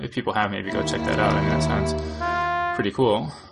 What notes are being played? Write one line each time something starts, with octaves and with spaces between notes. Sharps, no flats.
D#2 E4
F4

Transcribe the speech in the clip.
if people have, maybe go check that out. I mean, that sounds pretty cool.